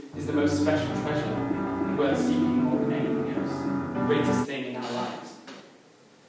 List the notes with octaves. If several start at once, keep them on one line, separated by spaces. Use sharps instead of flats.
G1
G2 F#3
G1
G2 F#3
B1
A2 G3
B1
A2 G3
F#2
E3 G3
F#2
E3 G3
G2
E3 B3
G2
E3 B3
D2
C#3 E3 A3
D2
C#3 E3 A3
F#2
C#3 E3 G3 C#4
F#2
C#3 E3 G3 C#4
E2
B2 G3 D4
E2
B2 G3 D4